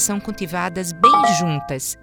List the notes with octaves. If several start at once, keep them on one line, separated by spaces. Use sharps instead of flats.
D6
G#5
F5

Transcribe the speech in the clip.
são cultivadas bem juntas,